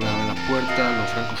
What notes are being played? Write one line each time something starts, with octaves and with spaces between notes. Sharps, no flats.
F2 F3 C4 D4 A4
D2 A#4 A5
D#4 F4 F#4